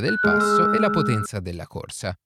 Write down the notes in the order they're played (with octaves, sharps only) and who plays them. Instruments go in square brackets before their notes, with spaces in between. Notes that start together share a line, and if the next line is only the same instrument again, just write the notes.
[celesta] F#6
[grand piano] G#3 [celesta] F6
[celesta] E6